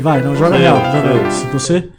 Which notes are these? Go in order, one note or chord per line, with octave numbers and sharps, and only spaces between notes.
A4
E3 B4
G3 D4 F4 B4
B2 C5
F5
B3 E4 G5
F5
B2 E5
G4
G3 D4 F4
G4
C3